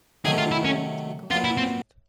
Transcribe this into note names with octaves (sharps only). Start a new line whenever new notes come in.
C3 D#3 F#3 A3 G#4
F4
E4
C#4
A#2 F#3 B3 F4
E4
C4